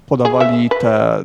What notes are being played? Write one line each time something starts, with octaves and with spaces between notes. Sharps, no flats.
G#4
E5
B4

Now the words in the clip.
podawali te